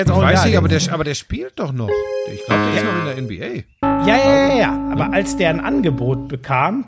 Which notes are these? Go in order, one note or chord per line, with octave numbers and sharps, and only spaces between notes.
F#2 C#3 F3 F#3
G#4 C5
G#2
G#1 C#4 A5 E6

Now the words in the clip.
jetzt ich auch weiß egal, nicht, aber der, aber der spielt doch noch. Ich glaube, der ja. ist noch in der NBA. Ja, ja, ja, ja. Aber hm? als der ein Angebot bekam,